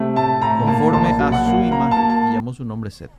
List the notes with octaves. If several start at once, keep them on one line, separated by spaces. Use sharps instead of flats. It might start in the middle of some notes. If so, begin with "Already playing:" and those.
Already playing: C3 A3
A2 A5
A2 A#5
A#3 A5
A#1 A5
F#3
F#5
A#3
A#3 A#5
A5
A#3
A5